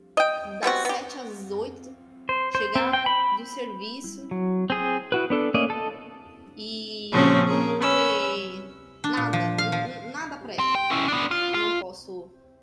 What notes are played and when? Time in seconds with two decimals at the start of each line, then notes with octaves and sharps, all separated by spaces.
0.17 D#5 G5
0.63 G3 B3 C4 F#4
0.85 B3 G4
2.29 C5
2.55 C5
2.76 C4
2.93 G5
3.06 B5
4.31 F#3
4.70 C4 G#4 D#6
5.12 E4 F#4 B4
5.30 B3 D4 A4
5.54 A3 A#3 C#4 D5 D#5
5.70 A4 D#5
7.12 A#2 C#3 F3 C4 C#4 F#4
7.47 G#4 A#4
7.79 C#4 B4 E6
9.04 D4
9.17 A#2
9.33 F3
9.58 F5
9.72 F3
10.59 C4
10.75 G5
10.90 C#4 E4
11.08 B3 D4
11.31 F4
11.54 F4